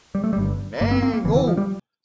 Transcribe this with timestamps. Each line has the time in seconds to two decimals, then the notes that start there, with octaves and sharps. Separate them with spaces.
0.15 G3
0.24 A3
0.33 G3
0.37 G1 G2 D3
0.81 G1 G2 D3 A#3
0.91 C4
1.03 C4
1.13 A#3
1.24 F1 F2 D3 E3
1.36 E3
1.48 F3
1.57 G3